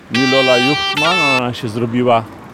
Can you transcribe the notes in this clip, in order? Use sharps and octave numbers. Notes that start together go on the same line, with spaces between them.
G4
A4
A#4
A4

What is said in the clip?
Mi Lola Juchtman, ona się zrobiła